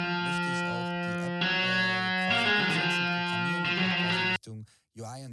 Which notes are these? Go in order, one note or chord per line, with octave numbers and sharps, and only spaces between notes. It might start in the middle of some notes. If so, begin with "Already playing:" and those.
Already playing: F3
F#3
A#3
G#3
F#3
D#3
F3
F3
F#3
F3
F#3